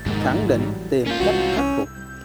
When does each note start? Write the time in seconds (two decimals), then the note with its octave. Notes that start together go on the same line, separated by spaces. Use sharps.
0.06 F1 D#2 G#2 D#3
0.56 E3 F#3 G3
1.06 A#3 C#4 F4
1.20 C2 E3 F#4
1.57 C#4